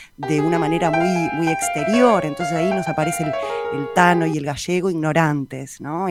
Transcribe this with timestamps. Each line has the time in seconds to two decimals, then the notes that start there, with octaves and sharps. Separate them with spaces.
0.23 G4
0.38 G#4
0.54 G#4
0.85 E5
0.93 G5
1.00 F5
1.15 G#5
1.47 G5
1.62 F5
1.78 E5
1.93 C#5
2.09 C#5
2.40 F5
2.56 E5
2.71 G5
2.86 G5
3.02 F5
3.13 F5
3.23 E5
3.33 C#5
3.43 G#4
3.49 A#4
3.65 A#4
3.96 G#4
4.11 G4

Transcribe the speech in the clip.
de una manera muy, muy exterior. Entonces ahí nos aparece el, el tano y el gallego ignorantes, ¿no?